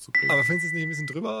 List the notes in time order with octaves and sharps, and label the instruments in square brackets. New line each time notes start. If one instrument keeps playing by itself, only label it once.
[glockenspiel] B6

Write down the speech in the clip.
zu kriegen. Aber findest du es nicht ein bisschen drüber